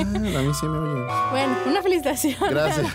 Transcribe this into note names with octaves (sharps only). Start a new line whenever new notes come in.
E5 C6 D6 F6
A2 A5 C#6 F#6
F#4 G4 B4 C5 D#6 A6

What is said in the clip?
A mí sí me oye. Bueno, una felicitación Gracias.